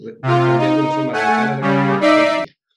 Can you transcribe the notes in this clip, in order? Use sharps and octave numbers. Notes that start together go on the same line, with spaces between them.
C3 F4
D#4
A3 F#5 G#5
C#3 G3
D#4 D5 E5 B6 C7 D7